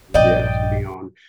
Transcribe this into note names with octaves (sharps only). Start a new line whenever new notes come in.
A#1 G2 D5 D#5 G5